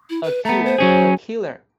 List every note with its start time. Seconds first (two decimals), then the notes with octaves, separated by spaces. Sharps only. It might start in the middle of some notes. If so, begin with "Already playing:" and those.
0.10 E4
0.23 B4
0.45 A3 B3 A#5
0.65 C5
0.78 F#3 C#4 G#4